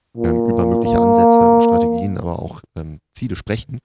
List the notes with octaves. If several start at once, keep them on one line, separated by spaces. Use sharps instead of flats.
A#2
A#3